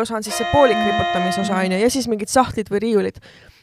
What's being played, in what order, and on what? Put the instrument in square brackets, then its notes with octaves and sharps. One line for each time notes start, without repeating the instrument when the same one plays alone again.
[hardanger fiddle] F4 D#5